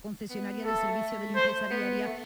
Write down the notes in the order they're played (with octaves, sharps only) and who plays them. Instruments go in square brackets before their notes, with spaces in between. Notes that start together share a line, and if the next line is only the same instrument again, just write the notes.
[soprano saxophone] B3
[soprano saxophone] A3 [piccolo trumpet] A4
[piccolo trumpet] C5
[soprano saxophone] B3
A3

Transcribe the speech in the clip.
concesionaria del servicio de limpieza viaria